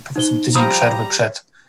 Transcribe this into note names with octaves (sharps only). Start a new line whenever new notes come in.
D#4 C5 G7
F3 G3 C5 F5 G5 A#5 B5 D#6